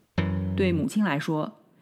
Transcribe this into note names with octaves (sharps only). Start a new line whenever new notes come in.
F#2 E3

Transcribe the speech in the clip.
对母亲来说，